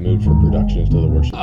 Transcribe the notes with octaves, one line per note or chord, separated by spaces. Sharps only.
G#2
D2 G2 D#3 G#3
F1 G#3
G1
C#2 A2 D#3 B3
D2 B2